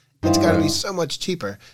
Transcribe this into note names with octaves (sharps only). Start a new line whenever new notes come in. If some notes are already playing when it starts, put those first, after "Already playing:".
G2 D#4 E4 C5 F5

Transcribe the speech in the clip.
It's got to Right. be so much cheaper.